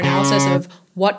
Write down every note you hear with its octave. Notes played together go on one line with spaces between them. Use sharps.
C#3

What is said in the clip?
analysis of what